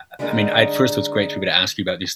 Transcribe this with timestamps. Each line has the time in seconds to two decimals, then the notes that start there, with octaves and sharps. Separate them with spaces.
0.19 D3 G3 G#3 A#3 D4 D#4